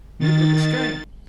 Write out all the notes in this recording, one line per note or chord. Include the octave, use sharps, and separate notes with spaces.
D#3 A6